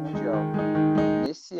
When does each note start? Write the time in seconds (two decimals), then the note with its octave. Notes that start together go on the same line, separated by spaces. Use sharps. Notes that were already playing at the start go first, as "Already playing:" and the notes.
Already playing: D#3
0.13 G#3 D#4
0.33 D#3
0.54 G#3 D#4
0.75 D#3
0.95 G#3 D#4